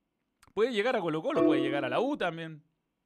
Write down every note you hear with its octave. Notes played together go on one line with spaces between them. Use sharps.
D#4 F4 B4 E5 C#6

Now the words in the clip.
puede llegar a Colo Colo, puede llegar a la U también.